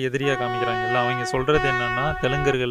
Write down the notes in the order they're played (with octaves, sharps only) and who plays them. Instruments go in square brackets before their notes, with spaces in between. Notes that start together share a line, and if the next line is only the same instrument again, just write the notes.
[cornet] F#4
F#4
F#4